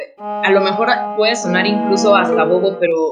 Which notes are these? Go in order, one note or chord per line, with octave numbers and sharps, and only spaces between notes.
G#3
E3 G#3 A#3
F3 A4 B4